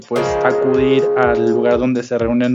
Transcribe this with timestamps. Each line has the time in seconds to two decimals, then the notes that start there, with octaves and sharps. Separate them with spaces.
0.16 C#3 F3 G#3 A#3